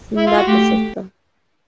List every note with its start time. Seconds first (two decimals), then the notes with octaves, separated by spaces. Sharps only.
0.17 E4
0.27 F4
0.37 F#4
0.47 A3 G4